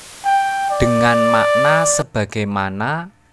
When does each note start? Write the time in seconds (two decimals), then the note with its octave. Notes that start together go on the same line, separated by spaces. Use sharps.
0.25 G5
0.71 D5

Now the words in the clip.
dengan makna sebagaimana